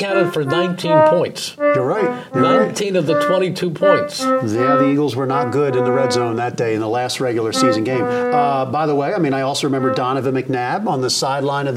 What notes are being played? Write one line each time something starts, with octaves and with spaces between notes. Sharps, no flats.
F4
F4
D#4
D4
B3
C4
D4
D4
C4
C4
B3
B3
C4
B3
C4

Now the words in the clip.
He accounted for 19 points. You're right. You're 19 right. of the 22 points. Yeah, the Eagles were not good in the red zone that day in the last regular season game. Uh, by the way, I mean, I also remember Donovan McNabb on the sideline of